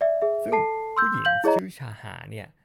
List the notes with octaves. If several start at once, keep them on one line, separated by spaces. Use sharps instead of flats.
D5 E5
G#4 E5
A4 A5 C7
C6 E6 G6
F5 G6 F#7
E4 G#4 C#5 D#5 A#5